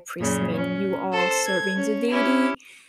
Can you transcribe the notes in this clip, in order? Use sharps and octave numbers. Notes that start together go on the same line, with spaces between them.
F#2 A#2 C#3
C#4
A4 C5
G#6
C#4
C#4 E4 G4